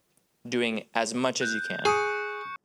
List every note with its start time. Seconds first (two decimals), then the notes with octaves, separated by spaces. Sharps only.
1.41 F#6 G6
1.85 G#4 C#6 C#7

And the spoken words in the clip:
doing as much as you can.